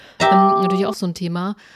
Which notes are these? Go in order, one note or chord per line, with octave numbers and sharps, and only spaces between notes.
G4 E5 A#5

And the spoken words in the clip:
ähm, natürlich auch so ein Thema,